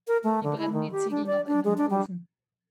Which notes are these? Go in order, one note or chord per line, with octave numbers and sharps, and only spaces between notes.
A#4
A3
D3
E4
D#3
G4
D4
D5
D4
G#3
D4
G3